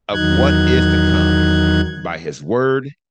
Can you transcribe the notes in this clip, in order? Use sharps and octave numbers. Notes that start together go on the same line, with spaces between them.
E2 D#3 F#3 D#4 F#6 G#6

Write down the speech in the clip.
of what is to come by his word